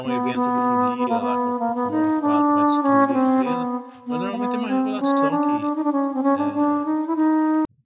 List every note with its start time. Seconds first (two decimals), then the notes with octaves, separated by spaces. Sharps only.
0.05 B3
0.35 B3
0.98 B3
1.09 A#3
1.21 B3
1.59 A#3
1.75 B3
1.91 D#4
2.22 D4
2.83 C#4
3.08 C#4
3.13 C4
3.44 B3
4.07 B3
4.32 A#3
4.37 B3
4.68 C4
5.00 C#4
5.31 D4
5.61 D4
5.75 D#4
5.84 D4
5.92 C#4
6.14 C4
6.23 C#4
6.38 D4
6.54 D4
6.85 D#4
7.07 E4
7.16 D#4